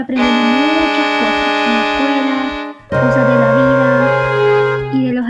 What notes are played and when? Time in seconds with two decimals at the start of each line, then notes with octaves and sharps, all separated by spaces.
0.16 G#3 D4
2.92 C3 A#4 C5 C#5 D#5
3.98 G#4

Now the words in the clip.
aprendiendo muchas cosas en la escuela, cosas de la vida y de los